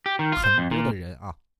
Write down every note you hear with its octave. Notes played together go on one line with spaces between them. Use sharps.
G4
D#3
F4
C5
F2
A#2